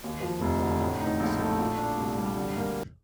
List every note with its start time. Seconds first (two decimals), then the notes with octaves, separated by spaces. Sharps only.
0.04 D#2
0.23 F3
0.41 F1
0.62 D3
0.81 A2
1.01 D#4
1.20 A#1
1.39 A3
1.59 A#2
1.78 D4
1.98 C2
2.17 G3
2.37 D3
2.57 A#3